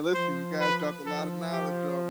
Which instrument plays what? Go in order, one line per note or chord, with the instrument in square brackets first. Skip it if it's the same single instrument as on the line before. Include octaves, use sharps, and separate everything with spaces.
[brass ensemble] F3 [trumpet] C5
[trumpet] B4
[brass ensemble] F3 [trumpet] A4
[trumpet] G4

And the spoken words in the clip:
listen, you guys dropped a lot of knowledge on